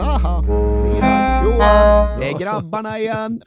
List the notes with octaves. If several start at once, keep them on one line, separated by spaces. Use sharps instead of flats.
B1
G#2
G#3 C4
A#1
G#3